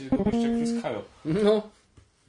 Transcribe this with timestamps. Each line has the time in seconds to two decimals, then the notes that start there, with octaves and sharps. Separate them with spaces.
0.12 C4
0.19 G3
0.26 G#3
0.33 A#3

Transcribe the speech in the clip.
tylko gościa Chris Kyle. No,